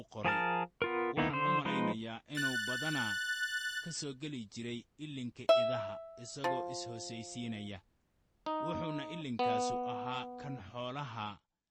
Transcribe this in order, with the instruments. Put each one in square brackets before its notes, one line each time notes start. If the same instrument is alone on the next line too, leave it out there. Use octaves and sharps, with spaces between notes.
[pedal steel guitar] F3 G#4 A#4 A5 F6
B3 F4 A#4
D#3 A#3 B3 D#4 E4
D3 C5
F3 G#3 D#4 B4
[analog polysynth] F#6 A6
[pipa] E5
F3
[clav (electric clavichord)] D#4
B3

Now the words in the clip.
u qoray. Waxaan u malaynayaa inuu badanaa ka soo geli jiray ilinka idaha isagoo is-hoosaysiinaya wuxuuna ilinkaasu ahaa kan xoolaha